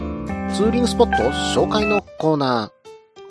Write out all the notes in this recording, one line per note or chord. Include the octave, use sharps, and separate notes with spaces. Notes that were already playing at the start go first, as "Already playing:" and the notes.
Already playing: E3 A3 D4
G3 C4
G5
D3 G3 D4 F#5
E5